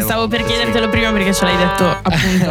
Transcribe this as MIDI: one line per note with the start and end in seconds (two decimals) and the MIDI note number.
0.31 1.71 69
0.31 1.71 70
0.31 1.71 73
1.39 1.96 55